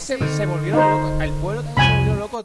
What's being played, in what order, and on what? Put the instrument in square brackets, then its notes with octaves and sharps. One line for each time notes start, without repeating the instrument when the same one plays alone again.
[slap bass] D3 D#3
[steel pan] D#4 C5
[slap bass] C2 F2 [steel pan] G#5 B5